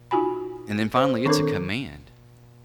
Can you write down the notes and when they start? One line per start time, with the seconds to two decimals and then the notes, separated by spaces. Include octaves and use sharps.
0.11 D#4 F4 F#4 G#5 B5
0.96 C5
1.26 D#3 C4 D4 A4 A#4 D6